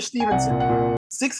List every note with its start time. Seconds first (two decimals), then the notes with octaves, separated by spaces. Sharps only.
0.20 G#5
0.31 C2 F#5
0.50 A#2
0.60 F#5
0.69 A#2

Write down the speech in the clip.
Stephenson, six